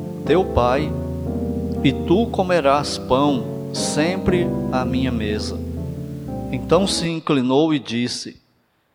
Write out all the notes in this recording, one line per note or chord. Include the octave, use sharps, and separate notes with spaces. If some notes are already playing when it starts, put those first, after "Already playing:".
Already playing: G2 D3 F3 A3
D2 C3 E3 A3 C4
E2 C#3 F#3
E2 C3 D#3 G3 A#3
E2 C3 D#3 F#3 A#3
D#2 C#3 E3 G#3 C#4
G2 E3 G3
C#3 F#3 A3
G2 D#3 G#3 C4 D#4
C#2 B2 G3 B3 E4
E2 C#3 F3 A#3
E2 C3 E3 A3 C4
C#3 F3 A3 D4
C2 A#2 G3 C4
D#2 D#3 G#3 C#4 E4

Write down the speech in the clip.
teu pai, e tu comerás pão sempre à minha mesa. Então se inclinou e disse: